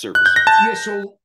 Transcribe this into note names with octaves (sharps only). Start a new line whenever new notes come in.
F#6
G6
A#6
A5